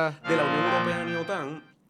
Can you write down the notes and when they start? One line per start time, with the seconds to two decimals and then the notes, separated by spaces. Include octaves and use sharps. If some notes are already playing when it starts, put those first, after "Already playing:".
0.23 A#2 F3 A#3 F5
0.64 G5
1.06 G5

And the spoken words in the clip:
ya- de la Unión Europea ni OTAN.